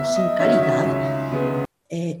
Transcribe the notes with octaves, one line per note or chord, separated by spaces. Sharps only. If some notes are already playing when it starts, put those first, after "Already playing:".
Already playing: E2 E5
D#5
D#3 F#3 C#4 E5
E5
C#2
C#3 G#3 B3